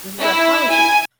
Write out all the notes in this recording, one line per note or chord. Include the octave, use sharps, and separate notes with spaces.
E4
G#5